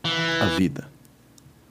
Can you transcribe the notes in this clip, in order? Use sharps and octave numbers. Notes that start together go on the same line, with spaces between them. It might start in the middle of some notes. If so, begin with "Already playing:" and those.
E3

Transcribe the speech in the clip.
a vida,